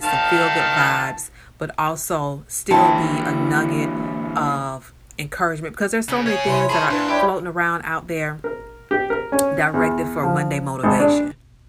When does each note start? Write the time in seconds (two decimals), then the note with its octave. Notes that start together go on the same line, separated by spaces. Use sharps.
0.02 D#3 F5 A5
2.71 D3 E3 A#3 C4 E4 A5
6.09 C#3
6.26 C#4 G#4 C#5
6.47 C3 E3 C5 C#5 C#6
6.70 G#4 C#5 A5 B5
6.90 A#2 D4 B4
7.08 G3 E4 G4 C#5
8.44 A#4
8.91 G4
9.10 A#4
9.32 C#4
9.74 E2
10.23 F3
10.83 G#1
11.00 D4